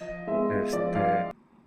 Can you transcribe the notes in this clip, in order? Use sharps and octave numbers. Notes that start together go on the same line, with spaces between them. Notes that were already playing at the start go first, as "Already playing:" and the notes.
Already playing: F3 D#5
G#3 B3 E5
F3 D5
F5